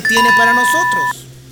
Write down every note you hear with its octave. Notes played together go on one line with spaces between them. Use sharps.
A6
B5
A6